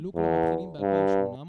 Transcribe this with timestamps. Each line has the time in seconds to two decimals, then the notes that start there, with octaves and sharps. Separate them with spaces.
0.16 E2
0.81 G2